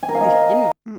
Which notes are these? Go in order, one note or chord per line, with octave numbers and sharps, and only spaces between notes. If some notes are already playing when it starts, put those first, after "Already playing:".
G#5
A#4
F5
D#5